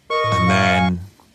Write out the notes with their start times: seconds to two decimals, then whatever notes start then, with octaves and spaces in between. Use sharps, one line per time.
0.10 A#4 D#5 C#6
0.24 A2
0.47 F5
0.73 G#5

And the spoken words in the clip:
and then